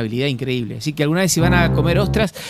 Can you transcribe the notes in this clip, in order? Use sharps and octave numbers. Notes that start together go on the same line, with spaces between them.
C2 C3
C#2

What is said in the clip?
habilidad increíble. Así que alguna vez si van a comer ostras,